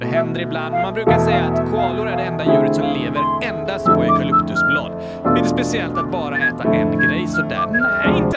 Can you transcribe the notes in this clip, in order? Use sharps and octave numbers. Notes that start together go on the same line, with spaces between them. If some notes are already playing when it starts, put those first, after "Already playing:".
Already playing: B2 A3 E4
E5
F5
E2 B2 A3 E4 A4 F5
F5
E5
F5
F5
D3 A3 C4 E4 G#4 E5
F5
C6
F2 D3 A3 E4 E6
D6
E6
F6
E2 B2 A3 D4 F4 E6
D6
A6
G#6
F2 D3 A3 E4
G#6
F6
D6
G#6
F6
D2 C3 F3 G#3 D4